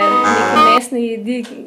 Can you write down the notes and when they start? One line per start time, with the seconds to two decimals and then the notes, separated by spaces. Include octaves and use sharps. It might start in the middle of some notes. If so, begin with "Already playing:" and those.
Already playing: D#4
0.08 B3
0.23 G#2
0.39 F#3
0.55 D#4